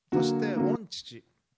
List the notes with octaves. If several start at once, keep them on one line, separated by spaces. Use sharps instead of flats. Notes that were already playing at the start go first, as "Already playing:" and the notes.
D3 F#3 A#3 F#4
D3 F#3 A#3